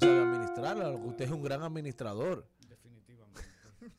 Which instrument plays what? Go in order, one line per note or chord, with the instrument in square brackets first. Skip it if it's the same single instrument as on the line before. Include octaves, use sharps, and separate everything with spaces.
[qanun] F4 F#5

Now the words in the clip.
sabe administrarla. Lo que usted es un gran administrador. Definitivamente.